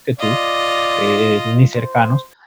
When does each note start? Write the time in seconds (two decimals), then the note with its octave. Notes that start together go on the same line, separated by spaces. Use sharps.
0.19 F4 D5 D#5
1.76 C5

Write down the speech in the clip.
que tú, eh, ni cercanos,